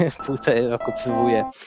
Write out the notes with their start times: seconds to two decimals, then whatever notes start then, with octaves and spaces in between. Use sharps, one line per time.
0.19 E6
0.80 E5
1.09 C4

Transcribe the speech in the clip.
półtorej roku próbuję